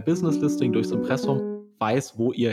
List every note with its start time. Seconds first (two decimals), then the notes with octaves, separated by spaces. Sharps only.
0.12 F#3
0.28 D4
0.44 D4
0.60 F#3
0.76 D4
0.91 B3
1.07 B3
1.23 G#3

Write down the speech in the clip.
Business Listing, durchs Impressum, weiß, wo ihr